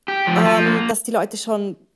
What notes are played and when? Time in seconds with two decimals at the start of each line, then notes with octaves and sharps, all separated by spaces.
0.08 G4
0.27 F3
0.46 F3
0.65 A#3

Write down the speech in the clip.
ähm, dass die Leute schon,